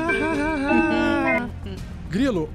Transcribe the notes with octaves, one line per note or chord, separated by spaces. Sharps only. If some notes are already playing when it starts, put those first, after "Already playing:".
G4 G6 D7
E4 D#5 G#5 E7
E5 B5 A#6 C7 D#7